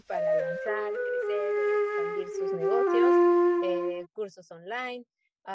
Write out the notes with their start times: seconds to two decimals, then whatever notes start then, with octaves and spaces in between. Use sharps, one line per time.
0.12 F5
0.17 D#5
0.40 C5
0.67 G#4
0.95 B4
1.22 G#4
2.32 G4
2.59 G4
2.87 F4